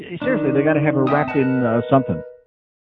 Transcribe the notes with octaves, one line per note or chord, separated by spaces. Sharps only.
D#3 D4
C4 E5 G5 D#6
A#4 B4 D#5 F#5 A5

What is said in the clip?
seriously, they gotta have her wrapped in uh, something.